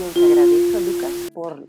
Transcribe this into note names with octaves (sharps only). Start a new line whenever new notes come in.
F4